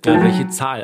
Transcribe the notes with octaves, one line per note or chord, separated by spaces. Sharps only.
D#3
F3
F#3